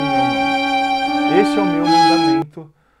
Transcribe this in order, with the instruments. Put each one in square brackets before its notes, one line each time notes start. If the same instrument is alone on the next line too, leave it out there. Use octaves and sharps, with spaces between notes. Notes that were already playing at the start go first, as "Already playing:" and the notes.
Already playing: [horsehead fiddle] C#4 [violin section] G5
[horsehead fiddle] D4
[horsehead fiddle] E4 [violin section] G#5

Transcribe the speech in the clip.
em meu nome. Este é o meu mandamento: